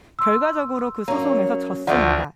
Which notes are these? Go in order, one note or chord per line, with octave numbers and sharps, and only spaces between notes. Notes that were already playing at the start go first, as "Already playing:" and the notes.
C6 E6
F#3 A#3 C#4
D2 F3 A3 D5 F#5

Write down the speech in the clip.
결과적으로 그 소송에서 졌습니다.